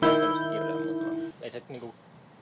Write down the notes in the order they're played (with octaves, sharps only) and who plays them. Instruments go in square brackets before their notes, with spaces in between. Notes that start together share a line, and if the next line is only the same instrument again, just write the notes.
[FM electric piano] D#3 E4 G6